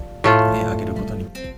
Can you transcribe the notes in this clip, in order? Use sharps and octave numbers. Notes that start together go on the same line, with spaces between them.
A2 A3 F4